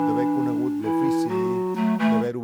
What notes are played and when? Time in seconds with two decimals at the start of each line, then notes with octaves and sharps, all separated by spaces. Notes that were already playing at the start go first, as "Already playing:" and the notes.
Already playing: E3 D4
0.82 E3 E4
1.29 F#3 F#4
1.76 F#3 A3
1.99 E3 A3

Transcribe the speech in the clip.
d'haver conegut l'ofici, d'haver-ho